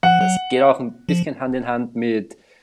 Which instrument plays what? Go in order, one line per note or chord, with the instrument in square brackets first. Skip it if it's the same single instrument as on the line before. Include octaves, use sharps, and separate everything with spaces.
[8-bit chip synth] F3 [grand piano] F#5
[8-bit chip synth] F#3
F3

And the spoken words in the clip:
Das geht auch ein bisschen Hand in Hand mit